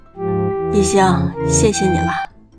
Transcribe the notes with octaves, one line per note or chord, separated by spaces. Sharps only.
G#2 F3 G4
E2 E3
F2 C#3 F3
E2 C#3 E3 A#4
F2 E3 G5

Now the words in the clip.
一星，谢谢你了。